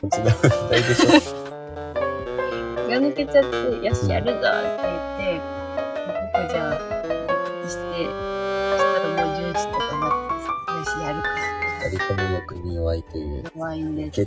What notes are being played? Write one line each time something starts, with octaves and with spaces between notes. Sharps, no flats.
F3 F5
E3
F3
D5
C#3
D3
D3
B2 D5
C3 C#5
B2
C5
A#2
B2 D5
C3
D#3
D3
B2
A#2
A#2
B2
D3
G3 D#5
E5
G#3
E5
C#4
D#5
C#4 D#5
D4 D#5
D#5
E5
B3 F5
B3
A#3 E5
D#5
G#3
E5
E3
D#5
F3 C#5
G3
D5
C#5
G5
G#3 G#5
B5
A#3
C6
B3 D6
C#6
E4 C#6
D6
G4 D#6
G#4 F#6
A6
C7
B6
C7
B6
G4 A#6
F#4 A6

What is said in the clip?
持ちの問題でしょ。気が抜けちゃって、よし、やるぞって言って、僕じゃあ、リクエして、そしたらもう10時とかなって、よし、やるか。二人とも欲に弱いという弱いんですよ。